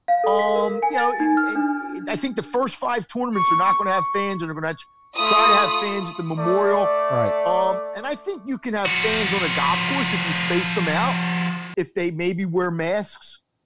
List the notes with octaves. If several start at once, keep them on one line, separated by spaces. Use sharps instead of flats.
F5
A4
B6
A#4
G#5
A6
D#4
F6
D4
C#6
A3 F4 B5 D#6
A3 D5
F3 F#4